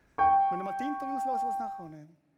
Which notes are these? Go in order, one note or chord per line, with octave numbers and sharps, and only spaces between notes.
G5 C#6